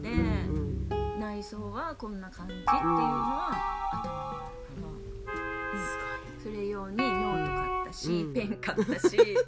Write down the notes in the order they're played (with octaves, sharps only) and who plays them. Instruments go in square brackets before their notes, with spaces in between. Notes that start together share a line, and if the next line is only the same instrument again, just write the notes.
[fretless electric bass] C#2 G2 F#3
[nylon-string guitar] G#4
[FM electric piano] G5 G#5 A#5 C#6 D6 E6
[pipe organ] G#4 C5
[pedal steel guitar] F#4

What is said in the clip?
物で、うんうん内装はこんな感じっていうのは頭にあるから、すごいそれ用にノート買ったし、うん。ペン買ったし